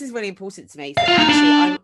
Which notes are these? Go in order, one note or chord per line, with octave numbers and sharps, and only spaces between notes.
F5
F4
D#4
D4